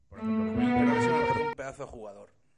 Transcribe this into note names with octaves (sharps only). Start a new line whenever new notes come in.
A3
B3
A#4